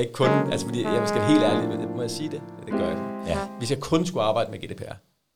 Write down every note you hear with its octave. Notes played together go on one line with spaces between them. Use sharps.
D3 F#3 G#3 A#3 C#4
G#3
A2 F3 A#3 D4
G#3 C4 E4 G4
G3